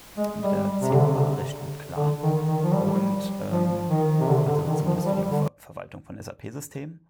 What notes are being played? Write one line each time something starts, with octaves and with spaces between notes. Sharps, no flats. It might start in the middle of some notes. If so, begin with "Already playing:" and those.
G#3
G3
C3
D3
C3
D3
D#3
D#3
F3
G3
F3
D#3
C3
D3
D3
D#3
F3
G3
D3